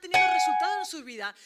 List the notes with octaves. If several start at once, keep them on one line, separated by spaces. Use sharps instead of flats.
F#5 G#5